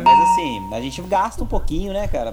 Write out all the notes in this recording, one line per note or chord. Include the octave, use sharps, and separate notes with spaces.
A#5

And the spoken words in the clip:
Mas assim, a gente gasta um pouquinho, né, cara?